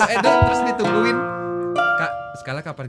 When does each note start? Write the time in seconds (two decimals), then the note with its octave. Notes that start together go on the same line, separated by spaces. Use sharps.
0.24 B3 E4 A#4
0.84 A#2 F3
1.76 D5 F5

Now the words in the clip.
eh, terus ditungguin kak skala kapan